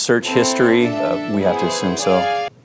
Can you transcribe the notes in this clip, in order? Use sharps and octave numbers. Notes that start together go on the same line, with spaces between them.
C4 E4 A4
D4 A4 E5
B3 E4 G#4 C5
G#4 D5 F5 G#5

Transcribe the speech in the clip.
search history, uh, we have to assume so.